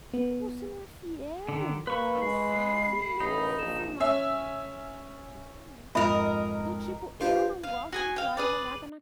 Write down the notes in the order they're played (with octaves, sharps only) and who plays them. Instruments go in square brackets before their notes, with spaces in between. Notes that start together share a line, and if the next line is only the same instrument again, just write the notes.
[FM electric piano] B3
[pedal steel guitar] D3 D#3
[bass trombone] A#3 [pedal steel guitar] B4 C#6 [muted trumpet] B5
[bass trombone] G#3 [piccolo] C7
[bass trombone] A1 [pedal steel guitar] D#4
[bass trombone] A#1 [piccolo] E7
[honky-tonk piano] C#4 E5
[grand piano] F2 G#2 [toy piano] F4 E5 B5 [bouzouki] A#4 D#5
[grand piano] D4 B4 C5 [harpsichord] F4 G4
[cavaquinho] F5
F#4 G#4 G#5
F5 G5
G#4 B4 D5